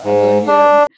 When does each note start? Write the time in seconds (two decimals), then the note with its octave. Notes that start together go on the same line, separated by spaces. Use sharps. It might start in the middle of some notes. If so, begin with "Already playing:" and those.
0.05 G#2
0.47 D4